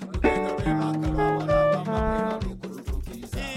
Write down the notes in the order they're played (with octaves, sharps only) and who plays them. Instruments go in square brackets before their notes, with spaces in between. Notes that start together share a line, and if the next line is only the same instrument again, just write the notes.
[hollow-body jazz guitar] D4 F#4 A4
A2 D#3
[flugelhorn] G#4
D5
A3